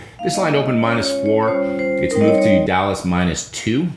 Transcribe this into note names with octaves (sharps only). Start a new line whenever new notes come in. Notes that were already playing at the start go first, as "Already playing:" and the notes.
G3 A#3 D#4 F5
D#5
D#5
D#5
G#3 C#4 F4 C#5
C#5
C#5
C#5
G3 C#4 F4 C5
C5
G3 C4 D#4 A#4
D#5
C#5
C#5
D#5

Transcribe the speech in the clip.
This line opened minus four. It's moved to Dallas minus two.